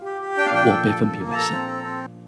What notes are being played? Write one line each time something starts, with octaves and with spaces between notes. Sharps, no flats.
G4
G4
D4 G5
F5
D4 G5
A4
A4
A4
A#3
A5
A4 A#5
C4
A4
C4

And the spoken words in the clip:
我被分别为神，